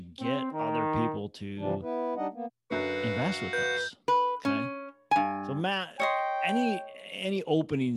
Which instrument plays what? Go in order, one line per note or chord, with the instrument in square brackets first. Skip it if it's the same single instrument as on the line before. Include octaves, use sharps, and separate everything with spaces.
[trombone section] C4
D#3
[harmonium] G2 C3 E3 F3 G3 D4
B3 E4 B4
G3 D4 D#4 D#5 F#5
A#3 B3
[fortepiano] F#2 D3 [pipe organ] F#4 F5 F#5 [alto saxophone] B4
[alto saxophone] B4 [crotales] G6
[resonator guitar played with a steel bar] B4
C#4
G2 G#5
[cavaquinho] C#5 D#5 C6 [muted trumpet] G5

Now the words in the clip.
get other people to invest with us? Okay. So Matt, any any opening